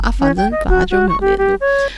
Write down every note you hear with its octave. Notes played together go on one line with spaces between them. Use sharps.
C#4
G5
D#5
F#4
F#4
C#6
G4
G4
C#5